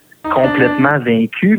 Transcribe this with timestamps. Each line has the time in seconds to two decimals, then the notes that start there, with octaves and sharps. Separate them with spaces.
0.24 D#4
0.43 D4
0.62 D4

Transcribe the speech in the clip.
complètement vaincu.